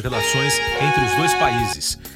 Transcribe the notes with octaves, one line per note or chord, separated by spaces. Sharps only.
G#4 A#4
F#4 G#5